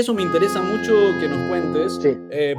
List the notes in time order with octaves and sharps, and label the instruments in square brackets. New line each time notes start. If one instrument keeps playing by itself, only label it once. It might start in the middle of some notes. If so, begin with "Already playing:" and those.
[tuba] F2 [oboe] G#4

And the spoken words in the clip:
eso me interesa mucho que nos cuentes, eh,